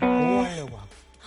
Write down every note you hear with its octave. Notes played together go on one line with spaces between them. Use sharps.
B1 B3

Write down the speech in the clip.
보호하려고 하고.